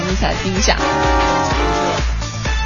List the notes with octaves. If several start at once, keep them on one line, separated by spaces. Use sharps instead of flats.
C#4 D#4 F#4 G4
D4 F4 G#4 A4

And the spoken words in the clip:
们一起来听一下。